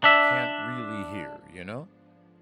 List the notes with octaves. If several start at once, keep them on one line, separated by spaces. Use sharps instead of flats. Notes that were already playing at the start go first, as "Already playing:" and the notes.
D4 E5